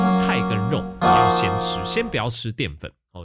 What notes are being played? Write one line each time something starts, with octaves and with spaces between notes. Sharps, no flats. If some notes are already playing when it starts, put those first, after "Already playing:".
Already playing: F#3 A#3 C#4
F3 A#3 D#4 F#4